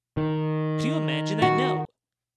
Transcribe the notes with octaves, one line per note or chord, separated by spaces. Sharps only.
D#3
F#4